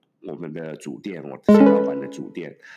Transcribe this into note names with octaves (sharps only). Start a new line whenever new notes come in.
G#3
A4
C#4
B4